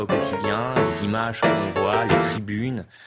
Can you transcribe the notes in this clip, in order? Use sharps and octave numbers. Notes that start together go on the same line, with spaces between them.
F2 C#3 F3 A3 D5
C#5
A#4
A4 C#5
E2 E3 A3 A4 C#5
A2 E3 A#3 A#4 D5
A4 C#5
G4 A#4
E2 E3 G3 A#3 F4 A4